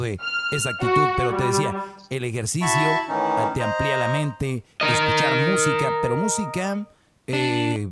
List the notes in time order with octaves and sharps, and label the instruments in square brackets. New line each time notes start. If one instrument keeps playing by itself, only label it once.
[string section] F6
F#4
G3
[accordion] E4 F#4 E5 A5 B5 C#6
A2 D#3 E3 C#4 D#4
C5 D#5 A#5
[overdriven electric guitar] A#4 D#5
[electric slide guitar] D4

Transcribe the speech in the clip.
de esa actitud. Pero te decía, el ejercicio eh, te amplía la mente, escuchar música, pero música, eh,